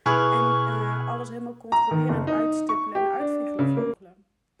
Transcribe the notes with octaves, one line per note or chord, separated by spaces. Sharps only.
B2 E4 G#4 B4 C#6 F6 F#6
A#5
D#3
F#1
D#4
C#6
G4
D4
C#3
A#3